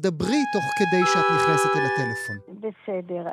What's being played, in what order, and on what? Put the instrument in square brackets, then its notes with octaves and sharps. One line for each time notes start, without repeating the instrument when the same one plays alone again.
[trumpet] G#5
[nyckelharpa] G4 B4 [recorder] E6
[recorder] A6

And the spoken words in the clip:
דברי תוך כדי שאת נכנסת אל הטלפון. בסדר,